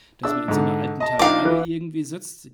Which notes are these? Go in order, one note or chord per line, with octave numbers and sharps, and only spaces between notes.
D4 E6
G#2 D3
D#5 A5
F3 D4 D#4 F5 D6
E3